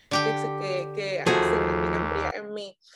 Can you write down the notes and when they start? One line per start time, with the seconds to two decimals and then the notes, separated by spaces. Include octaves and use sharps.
0.11 D3 G4 G5
1.27 D#2 F3 A3 F#4 G#4